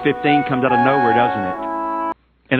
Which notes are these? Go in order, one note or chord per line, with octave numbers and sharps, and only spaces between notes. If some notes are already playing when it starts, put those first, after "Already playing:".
Already playing: B3 F#4
F#5
A3 C#4 F#4 G#5
A3 C#4 E4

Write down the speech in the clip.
15 comes out of nowhere, doesn't it? In